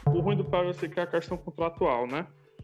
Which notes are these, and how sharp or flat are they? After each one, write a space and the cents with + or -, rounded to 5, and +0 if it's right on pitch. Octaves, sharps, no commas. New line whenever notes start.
D3 -30